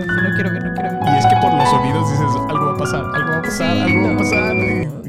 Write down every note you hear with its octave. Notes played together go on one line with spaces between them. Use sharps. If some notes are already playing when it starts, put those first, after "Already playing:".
Already playing: F3 A6
A2 F#6
G#6
A2
B3
F#3 F#5
A2 G#5
F#5
A2 F#5
G#5
B3
A5
G#3 B5
A2
A2
C#4
F#3 D6
B2
F6
B2
G#6
B3
G#3 B6
G#2
G#2 C#7
B3
F#3 D7
G#2
C#7